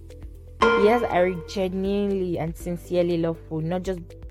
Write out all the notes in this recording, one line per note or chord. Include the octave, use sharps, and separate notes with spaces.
A#4 C6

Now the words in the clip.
yes, I genuinely and sincerely love food, not just